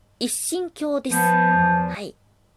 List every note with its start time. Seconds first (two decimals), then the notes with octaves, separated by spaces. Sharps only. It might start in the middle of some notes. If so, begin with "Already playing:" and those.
1.11 F3 B3
1.54 E2